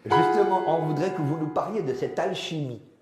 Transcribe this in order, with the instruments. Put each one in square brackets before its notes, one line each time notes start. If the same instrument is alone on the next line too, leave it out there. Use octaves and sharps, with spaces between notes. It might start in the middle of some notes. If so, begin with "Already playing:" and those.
[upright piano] F4 G#4 F#5 B5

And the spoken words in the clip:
Justement, on voudrait que vous nous parliez de cette alchimie.